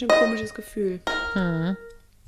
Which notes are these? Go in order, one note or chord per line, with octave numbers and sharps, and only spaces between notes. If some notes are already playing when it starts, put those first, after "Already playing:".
D#5
A#4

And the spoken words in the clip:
schön komisches Gefühl.